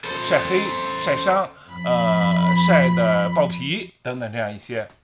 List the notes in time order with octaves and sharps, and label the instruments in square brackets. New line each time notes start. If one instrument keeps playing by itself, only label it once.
[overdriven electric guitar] A4 C5
[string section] F2 B5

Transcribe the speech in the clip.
晒黑、晒伤，呃，晒的爆皮等等这样一些。